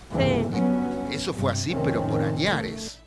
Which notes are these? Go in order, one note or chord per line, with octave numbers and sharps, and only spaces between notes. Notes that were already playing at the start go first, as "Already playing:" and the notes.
C#2 G2 C3 E3 A#3
G1 G2 F#3 B3 C#4
G2 C3
F2 A2 C3 D#3 C4 C#4
A3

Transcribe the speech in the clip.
Sí. Y eso fue así, pero por añares.